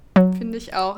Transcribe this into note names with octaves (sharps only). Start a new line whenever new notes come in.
F#3